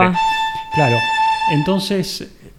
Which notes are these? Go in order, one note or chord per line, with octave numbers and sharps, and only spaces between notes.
A5
A5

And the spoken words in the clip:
fiebre. Claro. Entonces,